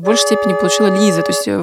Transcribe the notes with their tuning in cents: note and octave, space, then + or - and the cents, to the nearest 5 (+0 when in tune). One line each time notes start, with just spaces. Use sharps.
G#4 +0 D5 -40